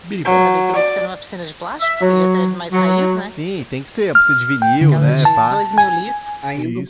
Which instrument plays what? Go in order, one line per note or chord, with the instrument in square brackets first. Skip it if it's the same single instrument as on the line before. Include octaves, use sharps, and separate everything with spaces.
[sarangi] F#3
D5
[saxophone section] E5
F#3
F#3
[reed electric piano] F6
G5
D3
A5
G#5